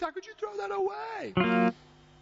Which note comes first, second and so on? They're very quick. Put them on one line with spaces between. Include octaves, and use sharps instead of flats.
F#3 F4 A#3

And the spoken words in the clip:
How could you throw that away?